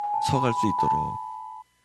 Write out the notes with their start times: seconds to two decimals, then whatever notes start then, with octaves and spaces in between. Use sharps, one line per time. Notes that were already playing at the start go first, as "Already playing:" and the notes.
Already playing: G#5
0.14 A5
0.36 B5
0.57 B5
0.78 A5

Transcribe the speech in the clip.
서갈 수 있도록